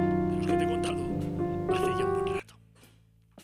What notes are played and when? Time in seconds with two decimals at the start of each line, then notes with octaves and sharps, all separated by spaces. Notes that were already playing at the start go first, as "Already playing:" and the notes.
Already playing: F#2 D#3 F#3 F4
0.49 F4
1.09 G2 D3 F3
1.39 F4
1.69 F#4
1.83 F#4
1.99 G4